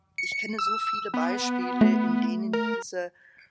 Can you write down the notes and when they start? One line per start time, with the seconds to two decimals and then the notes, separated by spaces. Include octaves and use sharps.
0.18 C#7
0.59 E6
1.14 B3
1.81 A3
2.53 A#4